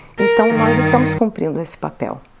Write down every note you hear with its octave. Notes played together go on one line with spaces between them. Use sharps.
A#4
G2 D#3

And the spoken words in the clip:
Então, nós estamos cumprindo esse papel